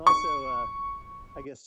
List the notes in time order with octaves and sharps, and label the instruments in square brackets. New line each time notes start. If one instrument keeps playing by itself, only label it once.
[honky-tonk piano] C#6